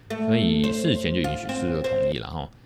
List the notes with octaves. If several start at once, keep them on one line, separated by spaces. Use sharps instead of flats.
A3
C5
F4
C4
C4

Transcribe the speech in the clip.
所以事前就允许，事后同意了哈。